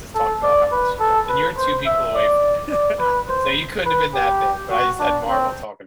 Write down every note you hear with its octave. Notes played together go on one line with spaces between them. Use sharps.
A4
D5
B4
A4
B4
C5
E5
D5
D5
B4
C5
B4
G4
F#4
D4
C4